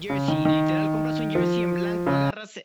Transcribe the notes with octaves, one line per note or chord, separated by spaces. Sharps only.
C#3
D#3
D#3
F3
C#3